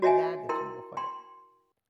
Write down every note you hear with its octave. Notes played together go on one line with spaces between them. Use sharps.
F#4 C#5 D#5 E5 G5 G#5
E4 A#4 G5 C6
G5 C6